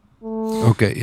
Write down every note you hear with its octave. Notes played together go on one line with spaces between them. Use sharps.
A3